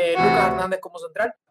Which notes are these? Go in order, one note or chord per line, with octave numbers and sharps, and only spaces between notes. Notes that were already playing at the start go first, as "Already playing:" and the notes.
D2 C3 E3 F#4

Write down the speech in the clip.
Lucas Hernández como central.